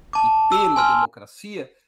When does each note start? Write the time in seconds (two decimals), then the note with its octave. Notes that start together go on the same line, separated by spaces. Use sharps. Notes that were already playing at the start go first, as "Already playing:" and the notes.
0.13 A5 D6
0.52 E6
0.76 G#5 C6 F6